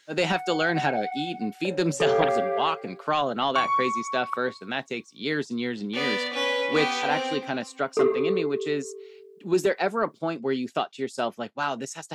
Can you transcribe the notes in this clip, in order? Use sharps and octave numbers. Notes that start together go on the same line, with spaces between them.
F#5
C#5
G4 A4 C#5 F5
C#6
B3 D5
C#4 B4
B3 G4
C4
G4 A4